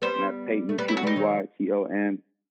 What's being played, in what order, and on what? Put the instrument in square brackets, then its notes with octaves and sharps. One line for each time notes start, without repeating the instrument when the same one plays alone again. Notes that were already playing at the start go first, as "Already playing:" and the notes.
[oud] G3 B3 [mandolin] C5
[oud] A3
[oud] G3 B3 [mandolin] B4
[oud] F#3 A3 [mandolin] E4
[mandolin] F#4
[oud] E3 G3 [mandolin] D#4
[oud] D#3 F#3